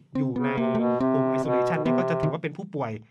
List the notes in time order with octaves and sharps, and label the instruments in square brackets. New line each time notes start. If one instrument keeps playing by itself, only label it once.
[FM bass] C4
[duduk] C#3 [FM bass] B3
[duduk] C3 [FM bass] A#3
[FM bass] A3
[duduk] B2 [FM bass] A#3
[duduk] C3 [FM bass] C4
[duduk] B2
B2
[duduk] C3 [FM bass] B3
[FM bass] D#3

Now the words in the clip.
อยู่ใน Home Isolation เนี่ยก็จะถือว่าเป็นผู้ป่วย